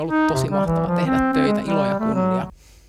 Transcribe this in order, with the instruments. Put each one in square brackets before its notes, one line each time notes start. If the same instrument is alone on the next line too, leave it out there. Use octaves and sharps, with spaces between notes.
[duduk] D#4
C3
G3
E3
F3
C4
C4
G#3
G3
A3
F#3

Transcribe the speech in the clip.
on ollut tosi mahtava tehdä töitä, ilo ja kunnia